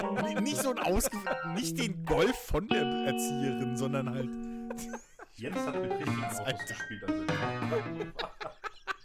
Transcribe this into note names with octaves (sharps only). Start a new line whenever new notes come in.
G3 G#3 G4 A#4 B4 C#5
G#3 D#4 G6
A#5 D6
C5 F#5 G5 A#5 E6 F6
E3
A#4 B4 F#5 G5 A5 A#5
A#3 F#4
C4
F#3
G4
A#2
F5
A#6
G6
D#4
G1
B2
A#2
E3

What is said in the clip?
nicht so ein ausge nicht den Golf von der Erzieherin, sondern halt. Jens hat mit richtigen Autos gespielt, also im Kindergarten war